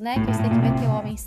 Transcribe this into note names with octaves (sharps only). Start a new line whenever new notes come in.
A2
A2
A2
A#2
C3